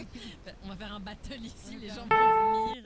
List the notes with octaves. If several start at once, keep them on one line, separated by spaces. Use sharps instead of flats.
A4